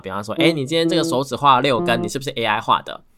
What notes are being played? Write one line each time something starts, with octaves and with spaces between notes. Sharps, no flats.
E3
E3
F3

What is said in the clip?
比方说，哎，你今天这个手指画了六根，你是不是 AI 画的？